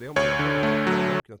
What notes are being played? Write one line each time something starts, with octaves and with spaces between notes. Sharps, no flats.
D2 C#5
D3
A3
F#3